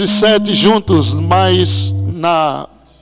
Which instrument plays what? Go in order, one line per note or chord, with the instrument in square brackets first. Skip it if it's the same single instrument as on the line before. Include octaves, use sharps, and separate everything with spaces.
[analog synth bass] G#3
G2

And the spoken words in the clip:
e 7 juntos, mas na